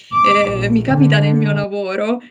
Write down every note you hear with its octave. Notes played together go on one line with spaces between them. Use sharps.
D6
A#1
D3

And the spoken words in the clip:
eh, mi capita nel mio lavoro.